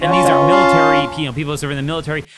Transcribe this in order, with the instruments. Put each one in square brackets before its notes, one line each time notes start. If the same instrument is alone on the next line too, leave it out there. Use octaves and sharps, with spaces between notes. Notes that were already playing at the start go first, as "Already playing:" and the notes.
Already playing: [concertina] C#4 F4
A5 C#6
F5 A5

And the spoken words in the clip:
and these out. are military. You know, people who serve in the military.